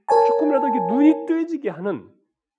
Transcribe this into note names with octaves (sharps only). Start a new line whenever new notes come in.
A#4 C#5 G#5 A5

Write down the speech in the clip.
조금이라도 눈이 뜨지게 하는